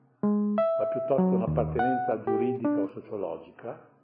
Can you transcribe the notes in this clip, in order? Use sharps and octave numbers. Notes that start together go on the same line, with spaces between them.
G#3
E5
F#3
D#2
F#5
G4
D4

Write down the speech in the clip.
ma piuttosto un'appartenenza giuridica o sociologica,